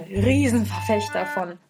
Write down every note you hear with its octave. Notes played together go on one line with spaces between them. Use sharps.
G2 C#4
A5
D4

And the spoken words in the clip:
Riesenverfechter von